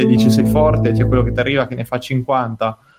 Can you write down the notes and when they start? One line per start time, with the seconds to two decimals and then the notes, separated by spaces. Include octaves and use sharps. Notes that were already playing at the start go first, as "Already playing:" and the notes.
Already playing: A3
0.17 A2
0.43 A1
0.70 A2
0.98 A1